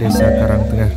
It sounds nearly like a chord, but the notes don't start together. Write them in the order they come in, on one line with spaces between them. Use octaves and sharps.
G#3 A#3 B4 C#5 D5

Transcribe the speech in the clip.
Desa Karangtengah,